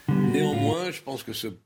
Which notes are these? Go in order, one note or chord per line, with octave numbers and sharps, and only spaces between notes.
D3 G3 B3
F#4
A2 F4